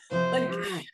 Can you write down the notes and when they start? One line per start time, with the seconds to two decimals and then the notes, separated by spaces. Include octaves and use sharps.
0.11 C3 F3 C4 F4 C5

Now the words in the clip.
like yes.